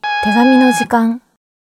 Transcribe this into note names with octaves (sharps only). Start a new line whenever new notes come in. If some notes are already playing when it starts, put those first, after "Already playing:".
G#5